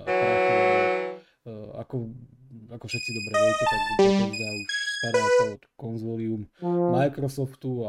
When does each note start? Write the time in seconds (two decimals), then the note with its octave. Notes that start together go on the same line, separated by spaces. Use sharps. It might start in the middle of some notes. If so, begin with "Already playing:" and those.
0.06 E3 F#3
2.91 D#7
3.34 D#5
3.66 A5
3.99 G3
4.33 D#7
4.69 G#6
5.14 B4
6.61 F3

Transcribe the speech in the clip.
prachy, lebo eh, ako, ako všetci dobre viete, tak Bethesda už spadá pod konzolium Microsoftu